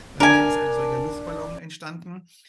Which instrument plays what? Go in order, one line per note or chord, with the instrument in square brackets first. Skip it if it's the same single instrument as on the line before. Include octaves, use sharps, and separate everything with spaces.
[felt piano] D4 [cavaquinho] A#4 G#5